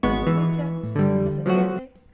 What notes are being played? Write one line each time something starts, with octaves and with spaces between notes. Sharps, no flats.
G#1 G#3 B3 C#6
E3
D3 G3
F3 F#3 A3 F#4